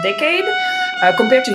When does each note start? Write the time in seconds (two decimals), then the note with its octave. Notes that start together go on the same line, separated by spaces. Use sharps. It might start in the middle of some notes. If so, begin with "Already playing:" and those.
Already playing: E5
0.42 F#5
0.96 F#5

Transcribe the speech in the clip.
decade uh, compared to